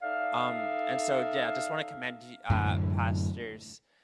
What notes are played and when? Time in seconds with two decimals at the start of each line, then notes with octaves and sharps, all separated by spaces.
0.02 D#4 A4 D5 E5 F5
2.50 F#2 A2 D3 E3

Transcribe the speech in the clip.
Um, and so, yeah, just want to commend uh, pastors